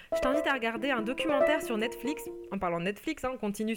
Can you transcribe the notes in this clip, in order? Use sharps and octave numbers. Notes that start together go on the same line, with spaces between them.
E4 E5
D5
C5 E5
A4
E4
E4
C5
D5
F4 E5
F4
A#4
A#4
F4